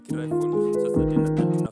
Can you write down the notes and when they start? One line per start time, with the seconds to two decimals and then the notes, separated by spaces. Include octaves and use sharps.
0.10 D#3
0.31 F4
0.53 G#3
0.74 B4
0.96 D#3
1.16 D#3
1.38 F3